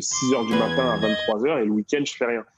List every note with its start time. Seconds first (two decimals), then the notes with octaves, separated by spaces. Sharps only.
0.12 C6 D6
0.51 E2 B4 G#6
0.98 D#5 G#6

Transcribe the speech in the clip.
6 heures du matin à 23 heures et le week-end, je fais rien.